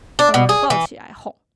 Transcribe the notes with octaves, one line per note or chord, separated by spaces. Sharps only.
D4
B2
G#4
E3